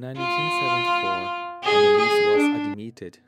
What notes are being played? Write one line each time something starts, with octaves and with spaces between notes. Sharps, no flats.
F4
G#4
G#4
D4